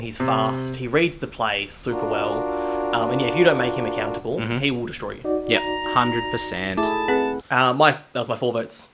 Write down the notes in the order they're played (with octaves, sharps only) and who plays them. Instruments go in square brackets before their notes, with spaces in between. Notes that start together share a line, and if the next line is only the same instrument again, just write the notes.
[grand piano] C3
[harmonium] D4 F4 F#4 A#4
[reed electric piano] D#4 F#4 D5
[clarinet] A#5
[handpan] A3 E4 G#4 [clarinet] A5 [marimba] D6
[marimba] C4 G#4 B4 [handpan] F#5